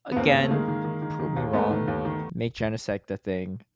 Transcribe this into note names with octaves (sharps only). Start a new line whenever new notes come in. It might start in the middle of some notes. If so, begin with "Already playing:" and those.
B3
D#2 A#3 C4
D#2
A3
D#3 G#3 A#3
D#3
D#3
D#3
D#3
D#2
D#2 A3 B3
D#3
D#2
D#3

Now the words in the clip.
Again, prove me wrong. Make Genesect the thing.